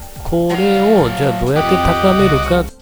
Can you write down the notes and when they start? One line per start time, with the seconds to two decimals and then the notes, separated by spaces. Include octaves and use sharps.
0.50 F#3 F5
1.56 F2 G4 D#5 F#5 D6
2.19 C2 C#3 F#4